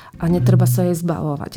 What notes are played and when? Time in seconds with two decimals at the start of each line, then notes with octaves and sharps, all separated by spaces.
0.14 F3
0.22 D#4
0.29 C#4
0.37 B2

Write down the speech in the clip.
a netreba sa jej zbavovať.